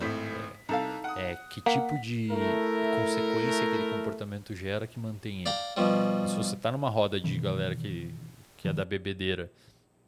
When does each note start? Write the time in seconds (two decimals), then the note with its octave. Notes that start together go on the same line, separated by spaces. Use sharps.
0.01 G#1 A2 C5 B6
0.69 C2 D#4 A4 F5
1.04 F#5 D#6
1.66 A#3 F#5 B6
2.31 A3 E4 A#4
5.46 D5 F5 G5 A#5
5.77 B2 F3 G3
7.24 B2 D#3 E3
8.65 G#1 D#3 F3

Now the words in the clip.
É, é, é que tipo de consequência aquele comportamento gera que mantém ele. Então, se você está numa roda de galera que, que é da bebedeira